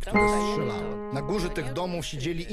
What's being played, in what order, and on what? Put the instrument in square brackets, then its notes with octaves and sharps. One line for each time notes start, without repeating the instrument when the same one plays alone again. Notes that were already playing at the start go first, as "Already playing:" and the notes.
[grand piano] G#3 G#4 C7